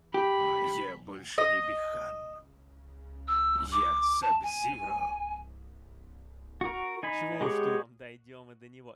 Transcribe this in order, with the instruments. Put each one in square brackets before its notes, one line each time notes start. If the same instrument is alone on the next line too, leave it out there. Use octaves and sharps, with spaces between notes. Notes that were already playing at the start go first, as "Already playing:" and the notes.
[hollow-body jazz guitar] G4 [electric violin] B5
[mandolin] D#5
[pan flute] E6
D6
A5
G#5
[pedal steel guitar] F#4 A#4
D#4 G#5 B5
G#3 B3 G4 G#4 C#5